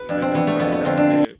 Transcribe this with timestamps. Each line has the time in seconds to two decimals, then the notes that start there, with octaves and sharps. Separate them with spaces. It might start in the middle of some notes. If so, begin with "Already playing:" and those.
Already playing: B4
0.09 F2 D4
0.22 C4
0.34 E3 B3
0.47 A3
0.59 F2 B3
0.72 B3
0.85 D3 F3 C4
0.97 D4